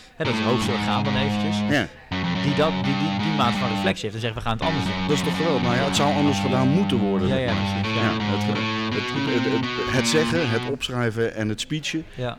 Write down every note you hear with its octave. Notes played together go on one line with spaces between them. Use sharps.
A#2
A2
G2
G#2
G#2
F#2
F2
F#2
F#2
G2
G#2
G#2
G2
F#2
F#2
F#2
F2
F#2
F2
F#2
G#2
G2
G2
A2
G#2
A2
B2
C#3
C3
B2
B2
A#2
B2